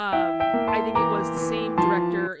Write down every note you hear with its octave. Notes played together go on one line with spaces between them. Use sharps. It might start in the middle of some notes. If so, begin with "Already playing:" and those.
E4 E5 G5
E5 G5
A#3
A5 C6
E3 A#5 D6
E3
F3 A5 C6